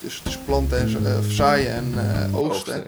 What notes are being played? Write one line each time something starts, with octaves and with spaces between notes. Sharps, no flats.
C4
C#2
A2
G#2
G#3
A#2
C2
G#2
G2